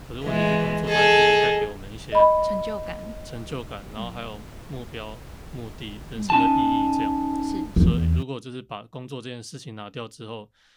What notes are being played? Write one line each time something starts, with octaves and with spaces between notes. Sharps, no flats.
E3 G#3
G#4 A4 D#5
D#5 B5
C#4 D#4 A5
E2